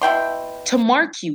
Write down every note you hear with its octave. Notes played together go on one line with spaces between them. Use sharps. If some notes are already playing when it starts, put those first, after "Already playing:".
B2 E4 G5 C6